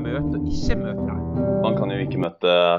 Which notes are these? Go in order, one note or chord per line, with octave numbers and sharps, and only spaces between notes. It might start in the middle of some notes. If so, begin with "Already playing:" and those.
Already playing: D#2 D3
E2
B2 G3
E2
B2 G3
F#1
C3 D#3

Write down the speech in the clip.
møte og ikke møte. Man kan jo ikke møte